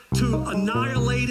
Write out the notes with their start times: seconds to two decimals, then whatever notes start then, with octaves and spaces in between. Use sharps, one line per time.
0.12 C2
0.33 D#4
0.54 G#3
0.75 A#2
0.96 C2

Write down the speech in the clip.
to annihilate